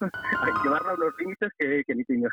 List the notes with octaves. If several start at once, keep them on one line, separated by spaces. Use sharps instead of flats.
F#6
C6
F6
C6
D#6